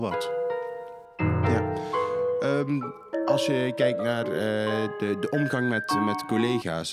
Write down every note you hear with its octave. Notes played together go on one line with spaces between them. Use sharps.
G#4 B4 F5 B5
A#4
D#1 F#2 D#4 C7 E7
A4 A#4 E5 F5 G5
G#4 B4 C6 C#6
G#4 G#5 E6
E4 C#5 D#5
D#4 C#5 D5 A#5 B5 C#6
A#4 C5 D5 E5
F5 D6 D#6
D4 D#4 F#4 G4
G#4 D#5 G5 C6
D#5 G6
D4 F#5 A#5 C#6
F4 G#5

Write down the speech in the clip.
wat. Ja. Um, als je kijkt naar uh, de, de omgang met, met collega's,